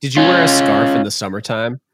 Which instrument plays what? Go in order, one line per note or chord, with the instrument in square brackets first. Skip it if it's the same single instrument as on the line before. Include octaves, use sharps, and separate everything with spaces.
[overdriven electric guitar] C#4 F4